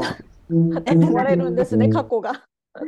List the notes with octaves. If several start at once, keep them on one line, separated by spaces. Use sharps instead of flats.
E3
E3
F3
A2